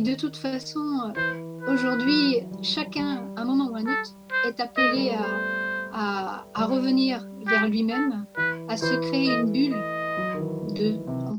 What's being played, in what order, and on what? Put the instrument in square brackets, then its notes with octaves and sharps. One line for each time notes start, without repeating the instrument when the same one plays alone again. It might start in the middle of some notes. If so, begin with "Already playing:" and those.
Already playing: [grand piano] D#3
[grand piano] E3 [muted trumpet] C5
[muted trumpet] B4
[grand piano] F#3
G3
G3
[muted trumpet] A4
C5
[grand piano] B3 [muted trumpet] D#5
[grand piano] A3
G3
A3
[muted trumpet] C5
[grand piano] G3
[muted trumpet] G4
A4
[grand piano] E3 [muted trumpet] B4
[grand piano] E3 [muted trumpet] C5
[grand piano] A3 [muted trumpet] D#5
[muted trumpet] D#5
[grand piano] F#3
D#3
E3
D#3
E3
C3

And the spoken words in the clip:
de toute façon, aujourd'hui, chacun, à un moment ou à un autre, est appelé à, à, revenir vers lui-même, à se créer une bulle de, on